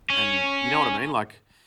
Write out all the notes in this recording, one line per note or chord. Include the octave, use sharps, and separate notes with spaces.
C#4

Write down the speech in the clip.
and you know what I mean, like.